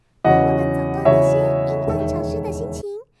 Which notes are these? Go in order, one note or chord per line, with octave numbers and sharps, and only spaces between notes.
E2 C#3 F#3 C#4 D#5 F#5
E2 C#3 F#3 C#4 C#5 E5
E1 D#2 D#3